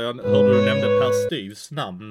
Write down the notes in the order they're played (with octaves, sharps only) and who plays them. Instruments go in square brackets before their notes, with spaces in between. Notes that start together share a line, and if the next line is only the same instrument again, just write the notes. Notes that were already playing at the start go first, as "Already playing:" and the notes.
[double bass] G#2 [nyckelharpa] B4
[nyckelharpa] C#5
B4